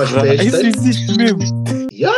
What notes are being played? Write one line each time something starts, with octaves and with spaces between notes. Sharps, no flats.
A#2
C4
A#2
G3
A#2
C4